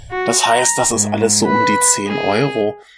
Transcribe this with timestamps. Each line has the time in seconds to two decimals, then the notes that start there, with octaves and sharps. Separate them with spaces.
0.10 F#4
0.41 A#5
0.94 G#2
1.45 B4
2.06 G#4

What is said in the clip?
Das heißt, das ist alles so um die 10 Euro,